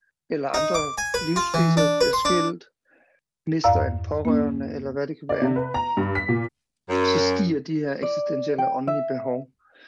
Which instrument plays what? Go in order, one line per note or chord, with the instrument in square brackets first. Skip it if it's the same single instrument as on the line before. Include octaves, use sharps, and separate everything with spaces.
[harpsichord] D#4
D6
G#5
B4
F4
E3
D4
B4
C6
D4
[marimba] E2 G2 D5 F5 A#5 E6
A#3 C#4
[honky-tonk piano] D5
C3
B4
A#5
G2
B6
A#2
[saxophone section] F#2
[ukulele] D5
G5
E5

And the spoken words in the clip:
eller andre livskriser, bliver skilt, mister en pårørende, eller hvad det kan være, så stiger de her eksistentielle åndelige behov.